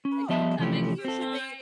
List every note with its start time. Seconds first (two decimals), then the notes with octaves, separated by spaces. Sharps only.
0.05 C#4
0.29 F3 G3 B3 D#5 E5 A5
0.59 C3 E3 F3 A3 C#4 G4
1.05 C4 A4